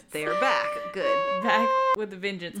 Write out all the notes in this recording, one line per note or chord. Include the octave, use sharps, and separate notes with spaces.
D5
C#5
C5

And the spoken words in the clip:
So they are back. Good. Back with a vengeance.